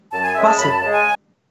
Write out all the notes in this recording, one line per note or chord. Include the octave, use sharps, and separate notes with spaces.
F#2 A5
G#5
C#3 G#3 E5
A5
F#2 B5
A5
C#3 G#3 A5
G#5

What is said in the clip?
pase